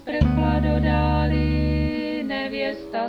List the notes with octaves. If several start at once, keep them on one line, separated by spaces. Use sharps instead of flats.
D2 B3